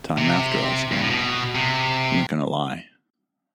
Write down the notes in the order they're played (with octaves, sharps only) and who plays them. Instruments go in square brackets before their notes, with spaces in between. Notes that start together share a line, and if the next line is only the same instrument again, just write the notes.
[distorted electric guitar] C3
G2
A2
B2
C3